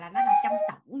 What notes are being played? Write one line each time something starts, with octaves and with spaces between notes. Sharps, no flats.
G5
G#5
D#5